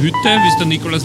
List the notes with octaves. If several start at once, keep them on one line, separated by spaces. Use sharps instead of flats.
B5
G#5
A5